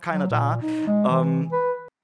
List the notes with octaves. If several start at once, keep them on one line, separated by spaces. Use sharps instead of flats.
F#3
A#2
D#4
G#3
E3
B4